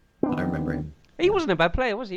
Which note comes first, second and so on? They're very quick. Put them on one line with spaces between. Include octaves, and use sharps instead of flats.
C4 D4 B3 D#3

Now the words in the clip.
I remember him. He wasn't a bad player, was he?